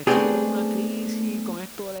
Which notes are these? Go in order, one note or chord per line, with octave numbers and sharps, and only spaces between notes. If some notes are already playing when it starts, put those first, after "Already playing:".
A3 B3 C4 D4 G4 G#4